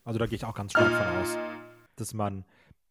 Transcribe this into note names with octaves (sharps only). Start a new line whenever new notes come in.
A#2 D#4 F6